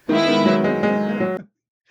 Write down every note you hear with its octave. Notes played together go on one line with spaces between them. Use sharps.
D#3 G#3 B3 E4
D#3
F#3
G#3
G#3
F#3